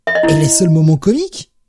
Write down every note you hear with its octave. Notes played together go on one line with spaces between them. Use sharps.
E5
D#5
E4